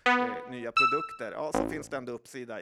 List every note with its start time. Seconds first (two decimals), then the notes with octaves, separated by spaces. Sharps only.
0.06 B3
0.77 E6
1.54 A1